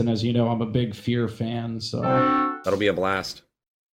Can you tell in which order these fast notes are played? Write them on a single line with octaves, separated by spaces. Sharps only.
A4 C4 F#4 D4